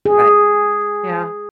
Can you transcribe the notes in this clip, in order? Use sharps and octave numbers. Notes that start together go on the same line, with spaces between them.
G#4